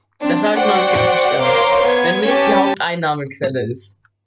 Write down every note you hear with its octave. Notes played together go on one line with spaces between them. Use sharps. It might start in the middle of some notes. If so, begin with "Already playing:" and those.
C4 D4
F#4 C5 D5 F#5 G5
A#4 C5 C#5 F5 C6 D6
B3 G#6
C#4 G4 A5